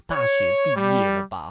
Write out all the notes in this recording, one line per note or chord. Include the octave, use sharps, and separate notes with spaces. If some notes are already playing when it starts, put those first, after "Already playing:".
C#5
G3